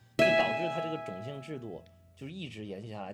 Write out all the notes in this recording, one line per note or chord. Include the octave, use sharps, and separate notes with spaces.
E5 G#5